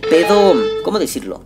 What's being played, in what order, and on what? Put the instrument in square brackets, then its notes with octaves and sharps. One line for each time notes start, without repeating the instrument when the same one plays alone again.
[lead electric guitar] A4
D#5
G#5
A4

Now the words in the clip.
pedo, ¿cómo decirlo?